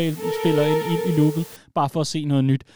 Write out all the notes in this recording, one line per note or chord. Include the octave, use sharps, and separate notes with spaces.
A4 A#4